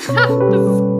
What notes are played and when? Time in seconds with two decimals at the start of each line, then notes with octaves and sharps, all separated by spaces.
0.09 B2 C#5
0.19 B4
0.29 C#4 A4
0.41 G4 B4
0.49 G3
0.68 G3